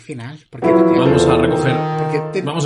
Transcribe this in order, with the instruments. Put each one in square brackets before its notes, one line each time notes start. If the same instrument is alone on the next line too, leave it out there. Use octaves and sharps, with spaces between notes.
[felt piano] F#3 E4 F4 [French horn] B4
[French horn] E2 [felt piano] F4 A4 C5
[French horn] D#3